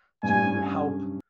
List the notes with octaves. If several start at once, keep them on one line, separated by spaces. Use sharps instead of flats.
G2 G#5
C#4